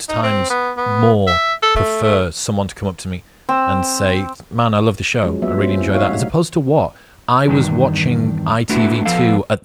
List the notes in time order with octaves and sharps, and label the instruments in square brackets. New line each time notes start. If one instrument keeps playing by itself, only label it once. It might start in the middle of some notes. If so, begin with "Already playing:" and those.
[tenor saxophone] D#4
C4
B3
B3
E5
A4
A3
A3
[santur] C4 E6
[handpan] F3 F#3 G#3 C#4
F#3 A#3 B3 E5
C#4 C5
C4 E4
D#4 F#4 C#5 D5 E5 F5
G3 A3
[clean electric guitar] E2 G2 D#3
A3 B3 D4 E4 F#4
F3 B3 A4 F5